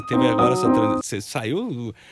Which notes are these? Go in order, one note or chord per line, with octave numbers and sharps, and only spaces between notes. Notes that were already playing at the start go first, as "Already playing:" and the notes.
Already playing: D#6
C4 D#4
F#3 D#6
C4 D#4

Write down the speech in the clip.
Teve agora essa. trans- Você saiu.